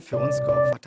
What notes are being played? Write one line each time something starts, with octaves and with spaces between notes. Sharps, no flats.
C3 D5
C3
D5